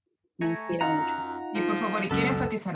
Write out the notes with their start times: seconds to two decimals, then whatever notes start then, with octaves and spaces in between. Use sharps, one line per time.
0.41 A3 G#5 A#5 C#6
0.81 F#2 D#4 F4 F#5 A#5
1.55 F3
2.11 C#2 F#2 B2 A4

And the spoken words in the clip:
me inspira mucho. Y por favor, y quiero enfatizar